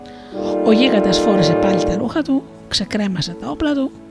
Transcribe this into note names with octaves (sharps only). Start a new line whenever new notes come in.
A#2 G3 D#4 F4 A4